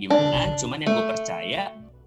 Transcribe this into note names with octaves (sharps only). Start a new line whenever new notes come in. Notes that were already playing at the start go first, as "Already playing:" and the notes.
D4
A3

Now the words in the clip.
gimana. Hmm. cuman yang gue percaya